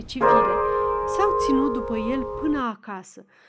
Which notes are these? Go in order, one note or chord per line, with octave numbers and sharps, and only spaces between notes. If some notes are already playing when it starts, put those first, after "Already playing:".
G#4 A#4 C5 D5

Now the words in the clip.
civile, s-au ținut după el până acasă,